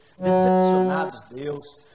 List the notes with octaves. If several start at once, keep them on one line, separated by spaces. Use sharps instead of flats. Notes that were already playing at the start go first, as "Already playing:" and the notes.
F#3